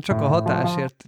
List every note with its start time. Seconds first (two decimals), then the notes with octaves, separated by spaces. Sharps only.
0.11 A2
0.29 A2
0.46 F3
0.64 F3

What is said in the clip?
csak a hatásért